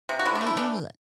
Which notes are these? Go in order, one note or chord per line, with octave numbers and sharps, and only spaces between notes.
C3
F#4
D3 E4
D4
A3
E4
E3 D4